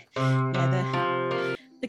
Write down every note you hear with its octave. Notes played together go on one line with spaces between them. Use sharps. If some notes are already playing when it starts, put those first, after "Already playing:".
C3
C3
F3
A#3